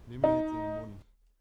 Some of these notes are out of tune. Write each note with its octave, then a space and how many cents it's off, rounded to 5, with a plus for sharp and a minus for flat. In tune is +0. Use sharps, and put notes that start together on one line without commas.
D#4 +15